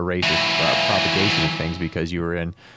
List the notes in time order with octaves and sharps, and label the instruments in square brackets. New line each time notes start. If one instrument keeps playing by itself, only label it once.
[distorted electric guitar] E3 F#3